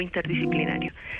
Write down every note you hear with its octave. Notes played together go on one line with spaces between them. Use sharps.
D#3
B3
F4
F3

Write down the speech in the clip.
interdisciplinario.